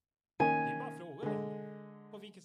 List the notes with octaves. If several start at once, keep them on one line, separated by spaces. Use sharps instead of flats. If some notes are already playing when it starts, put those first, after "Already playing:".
D#3 A#3 C#4 G#5
D3 G#3